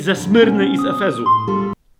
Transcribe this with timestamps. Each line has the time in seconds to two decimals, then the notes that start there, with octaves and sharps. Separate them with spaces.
0.15 F2 D3
0.43 B2 C4 C#4
0.79 D#6
1.26 A2 C6
1.48 G3 F4 A4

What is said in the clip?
ze Smyrny i z Efezu.